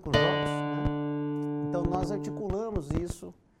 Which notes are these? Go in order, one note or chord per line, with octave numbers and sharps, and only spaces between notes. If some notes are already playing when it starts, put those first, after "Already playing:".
D3 D5 D#5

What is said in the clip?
com jogos, né? Então, nós articulamos isso